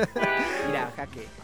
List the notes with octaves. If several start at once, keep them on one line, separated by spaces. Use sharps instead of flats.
G#3 B3 E4 G4 B4
G3 C#4 G#4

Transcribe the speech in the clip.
Mira, jaque.